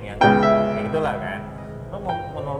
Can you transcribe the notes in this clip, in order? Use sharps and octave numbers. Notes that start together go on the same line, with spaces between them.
C#2 C#3 G#3 B3 G5
E5
G5